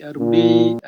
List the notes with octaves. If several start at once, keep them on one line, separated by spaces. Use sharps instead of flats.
A#2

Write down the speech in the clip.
រំលាយ